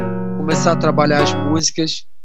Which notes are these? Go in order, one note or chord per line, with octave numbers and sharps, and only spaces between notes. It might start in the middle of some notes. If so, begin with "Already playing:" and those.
Already playing: A#2 F#3
E2 C#3 F#3
G#2 F#3 F#4